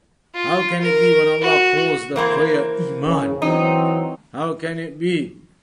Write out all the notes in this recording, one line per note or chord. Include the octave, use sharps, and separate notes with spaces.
F4
A#4
F#4
E3 A#3 C4
C#3
E3 F#3 C4 D#4